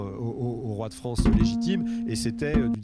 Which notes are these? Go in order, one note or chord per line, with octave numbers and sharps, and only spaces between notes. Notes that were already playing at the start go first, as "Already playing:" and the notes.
Already playing: C4
C4
A#3
G#3
A#3
A#3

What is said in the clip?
euh, au, au- au roi de France légitime, et c'était d'une